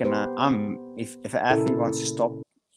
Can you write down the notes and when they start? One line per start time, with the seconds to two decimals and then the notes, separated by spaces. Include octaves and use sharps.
0.04 B3 G4 B4 C5
1.50 A#2 C#3 C#4 E4 A4 A#4